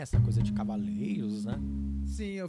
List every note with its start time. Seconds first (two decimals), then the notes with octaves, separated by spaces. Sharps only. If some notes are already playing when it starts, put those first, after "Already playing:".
0.13 G2 A#2
0.40 G#3
1.52 C#2